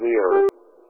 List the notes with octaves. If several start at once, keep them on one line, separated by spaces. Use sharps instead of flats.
G4